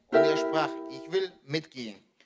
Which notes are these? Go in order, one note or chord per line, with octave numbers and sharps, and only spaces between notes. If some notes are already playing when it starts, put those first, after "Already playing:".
E4 G4 A#4 E5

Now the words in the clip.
Und er sprach, ich will mitgehen.